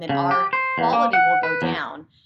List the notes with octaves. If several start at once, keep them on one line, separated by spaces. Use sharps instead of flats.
C#3
G4
C5
E2
A#3
F#5
B4
E2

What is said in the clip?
then our quality will go down.